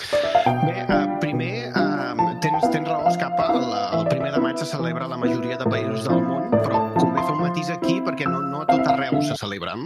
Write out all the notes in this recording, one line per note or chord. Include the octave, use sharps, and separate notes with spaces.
D5
E5
F5
B2 G5
G3 D4 F4
B2
G3 D4 F4
F3 A5
G5
B3 E4 F5
E5
F3 F5
E5
B3 E4 F5
E3 E5
D5
E5
B3 E4
E3
B3 E4
A2
F3 C4 E4
A2 D5
A5
F3 C4 E4 A5
C6
F3
C4 E4
F3 E6
C4 E4 F5
E5
F5
D3 E5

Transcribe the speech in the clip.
Bé, uh, primer, uh, tens, tens raó, escapa, el, el primer de maig se celebra a la majoria de països del món, però convé fer un matís aquí perquè no, no a tot arreu se celebra.